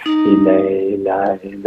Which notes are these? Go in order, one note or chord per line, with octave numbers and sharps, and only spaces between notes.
D#4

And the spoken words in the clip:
y la,